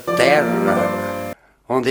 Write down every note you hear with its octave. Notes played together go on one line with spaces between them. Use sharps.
F3 D5
F3
A#3
G3
G2 D5
C5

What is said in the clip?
terra, onde